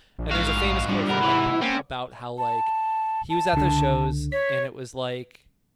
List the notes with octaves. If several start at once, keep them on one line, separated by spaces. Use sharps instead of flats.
A#1
G#2 F#4 F5
D3 F3 G3
G#2 C3 A#4 F#5 B5
E3 E4
A#3 C4 C#4
A5
A5
C#2 D3
C#5 B6